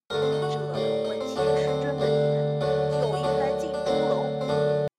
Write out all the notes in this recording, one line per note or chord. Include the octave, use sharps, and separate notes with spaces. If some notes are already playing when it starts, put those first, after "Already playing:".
G2 D3 A3 A#4
C4
D#4
F#4
A2 G3 A#3
D#4
C4
D#2 D3 F#3 A3 D4
D4
D#4
C4
D2 D3 G3 A#3
D#2 D3 F#3 A3
D4
D#4
F#4
D#2 D#3 F#3 A3 D4
D4
D2 D3 F#3 A#3 C4
C4
F#2 D3 A3 D4